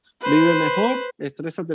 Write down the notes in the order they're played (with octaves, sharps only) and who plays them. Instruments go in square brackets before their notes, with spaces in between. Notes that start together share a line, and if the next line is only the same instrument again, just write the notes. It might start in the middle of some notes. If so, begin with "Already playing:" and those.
[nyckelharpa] B4 C5